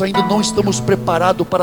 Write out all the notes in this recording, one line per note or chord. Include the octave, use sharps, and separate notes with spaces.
E3 A3 F#5 B5
B2